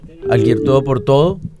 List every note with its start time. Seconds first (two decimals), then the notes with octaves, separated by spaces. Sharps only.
0.22 G4
0.34 E4
0.45 A4
0.56 D4
0.67 G#4